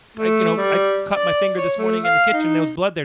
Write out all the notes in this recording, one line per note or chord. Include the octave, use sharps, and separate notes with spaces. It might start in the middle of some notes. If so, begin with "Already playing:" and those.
A3
G3
D5
C#5
A3
F5
D#4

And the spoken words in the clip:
I you know I cut my finger this morning in the kitchen. There was blood there.